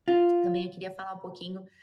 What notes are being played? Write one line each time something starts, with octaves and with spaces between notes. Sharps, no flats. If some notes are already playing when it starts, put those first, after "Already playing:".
F4